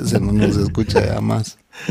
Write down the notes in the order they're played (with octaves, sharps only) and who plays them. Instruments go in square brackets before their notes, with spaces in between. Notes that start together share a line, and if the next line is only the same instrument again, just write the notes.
[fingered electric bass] B2 F#3
A#1
A1 F#3
F2 C#3
F1
D1 G2